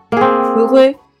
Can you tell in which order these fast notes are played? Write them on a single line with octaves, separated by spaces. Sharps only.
A#3 G#4 C4